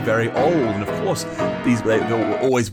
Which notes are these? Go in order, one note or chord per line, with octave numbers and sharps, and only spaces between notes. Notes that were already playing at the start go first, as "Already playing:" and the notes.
Already playing: E2 C3 D#3
C#2 C3 D#3 G3 F5
E5
G#2 E3 G#3 B3 E4
C#2 C#3 F#3 A#3 D#5
B2 F#3 A3 D4 F4
F#5
F5
E5
D#5